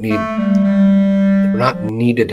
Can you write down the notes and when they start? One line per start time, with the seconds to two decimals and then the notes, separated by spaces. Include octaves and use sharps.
0.10 A3
0.38 G3
0.64 G3
1.72 F3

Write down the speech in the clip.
need they're not needed